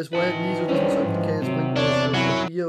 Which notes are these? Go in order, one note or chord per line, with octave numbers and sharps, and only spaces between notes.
D#3 E3 B4 A5
G3 G#3 C#4 D4 C5 C#5
G#2 F3
C3 D#3 F#3 C4
E2 D4 C#5
F#2 F#3 C#4 E4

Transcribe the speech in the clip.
es war halt nie so, dass man sagt, okay, jetzt bringen wir was auf Papier